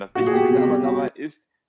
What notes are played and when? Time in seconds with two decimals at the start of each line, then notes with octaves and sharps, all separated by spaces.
0.15 A#2 F#4
0.27 G#4
0.33 B3 G4
0.51 C3
0.68 G3
0.85 F#4